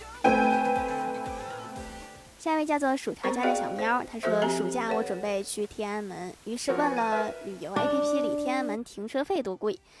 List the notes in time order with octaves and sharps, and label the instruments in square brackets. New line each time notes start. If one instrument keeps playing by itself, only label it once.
[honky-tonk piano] A3 C4 B4 G5 G#5
[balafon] B3 C4 A#4 C5 C#6
F#4 G#4 D5 D#5 F5 G5
C5
F3 F#4 A4 C5 E5
C4 G4 G#5 A#5
A4 B4 C#5 F#5
[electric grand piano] F3 C4 F4 F#4 A#4 C#5
B4 G#5 C#6
F6 D#7
A#4 B4 E5
[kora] D4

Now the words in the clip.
下一位叫做薯条家的小喵，他说：“暑假我准备去天安门，于是问了旅游 APP 里天安门停车费多贵，